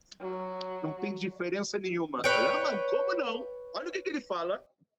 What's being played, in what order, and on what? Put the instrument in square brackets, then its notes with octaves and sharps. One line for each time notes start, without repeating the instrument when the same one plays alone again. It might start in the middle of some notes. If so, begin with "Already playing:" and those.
[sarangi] F#3
[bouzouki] B4 C#5 G5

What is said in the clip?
não tem diferença nenhuma. Rambam, como não? Olha o que, que ele fala.